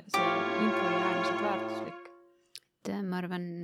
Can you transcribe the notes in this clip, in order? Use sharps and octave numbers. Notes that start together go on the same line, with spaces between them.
A2 F4 G4 C#5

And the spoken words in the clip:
see info on ju äärmiselt väärtuslik. Et äh, ma arvan,